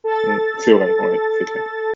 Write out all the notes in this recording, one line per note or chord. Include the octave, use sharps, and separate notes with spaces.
A4 A6